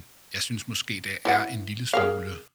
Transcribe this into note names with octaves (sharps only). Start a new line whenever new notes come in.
E4 B4 F#5
G#4 A#4 F5